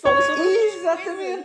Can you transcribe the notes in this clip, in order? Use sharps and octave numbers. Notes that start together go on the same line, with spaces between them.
C#5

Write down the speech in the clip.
Fala sobre Exatamente.